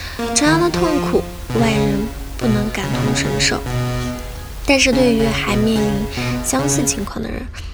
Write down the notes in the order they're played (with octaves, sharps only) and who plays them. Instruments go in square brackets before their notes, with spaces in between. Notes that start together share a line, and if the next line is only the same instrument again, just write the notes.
[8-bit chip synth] A#3
D#3
F3
B2
C#3
B2
C#3
B2
C#3
C#3
B2
C#3
C#3
B2
C#3
B2
C#3